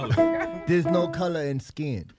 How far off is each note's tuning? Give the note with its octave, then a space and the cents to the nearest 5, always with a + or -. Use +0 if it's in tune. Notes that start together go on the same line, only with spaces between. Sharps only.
E4 +5
E4 +10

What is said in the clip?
There's no color in skin.